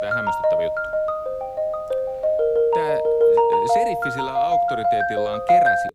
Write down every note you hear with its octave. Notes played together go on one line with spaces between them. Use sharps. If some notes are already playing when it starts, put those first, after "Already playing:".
Already playing: D#5
F6
A#5
D#5
D#5
F6
D#5
D#6
C5
G5
D#5
D#6
C5
G5
D#5
A#4
A#4
A#5
D#5
A#4
A#4
A#5
A#5
F5
F5
F6
A#5
F5
F5
F6
F5
G6
C5
D#6
F5
G6